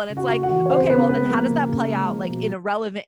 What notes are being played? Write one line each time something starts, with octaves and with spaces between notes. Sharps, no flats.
C#3
F#4 F#5
A3
F#4 F#5
E3
C#5
C#3 C4 C5
C#3 B3 B4
G#3 B3 B4
F3 A#3 A#4
C#3
C#3
G#3
F3
B2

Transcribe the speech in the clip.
And it's like, okay, well then how does that play out like in a relevant